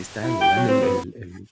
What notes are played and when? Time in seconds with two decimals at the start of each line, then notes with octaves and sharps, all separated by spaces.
0.23 E4
0.41 G5
0.56 F#3
0.68 C4
0.82 B3